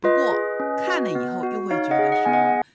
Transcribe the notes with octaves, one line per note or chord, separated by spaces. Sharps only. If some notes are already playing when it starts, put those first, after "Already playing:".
F4 B4 D#5
G#4
C#4
F#4
B3
F#4
D#4 C#5 F5
D#5 F#5
G#4
D#5 F#5
B3 G#5
D#5 F#5